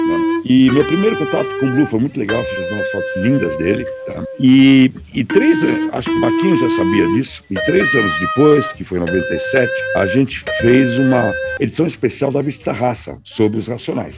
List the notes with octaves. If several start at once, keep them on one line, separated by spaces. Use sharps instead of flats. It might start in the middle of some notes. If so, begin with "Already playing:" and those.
Already playing: E4
F#4
G4
C5
D#4
E4
D#5
C5
D#5
C5
D#5
C5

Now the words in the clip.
Né? E meu primeiro contato com o Blue foi muito legal, fiz umas fotos lindas dele. Tá? E, e três, acho que o Marquinhos já sabia disso, e três anos depois, que foi em 97, a gente fez uma edição especial da Vista Raça sobre os Racionais.